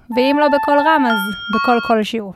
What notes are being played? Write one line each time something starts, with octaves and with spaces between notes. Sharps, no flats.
A5
F6
C#6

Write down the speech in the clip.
ואם לא בקול רם, אז בקול כלשהו.